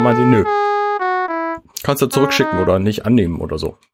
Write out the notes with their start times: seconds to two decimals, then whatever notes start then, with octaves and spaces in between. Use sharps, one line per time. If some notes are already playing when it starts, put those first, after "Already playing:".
Already playing: A4
0.44 G#4
1.00 F#4
1.28 E4
2.13 C#4
2.40 D#4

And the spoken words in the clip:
Meinen sie, nö. Kannst du zurückschicken oder nicht annehmen oder so.